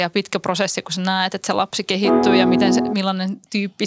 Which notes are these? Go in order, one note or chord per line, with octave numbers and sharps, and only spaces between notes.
B3 E4 F#4 G#4